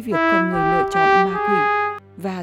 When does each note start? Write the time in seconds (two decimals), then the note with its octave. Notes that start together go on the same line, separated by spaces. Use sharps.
0.13 E4
0.53 G4
0.94 G4
1.35 G#4